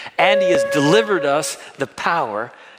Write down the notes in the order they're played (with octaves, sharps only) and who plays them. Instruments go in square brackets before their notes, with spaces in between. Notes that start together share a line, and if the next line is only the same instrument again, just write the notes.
[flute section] C#5